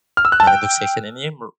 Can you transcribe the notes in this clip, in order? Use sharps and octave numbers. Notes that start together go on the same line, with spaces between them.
F6
E6
F#6
A5
G5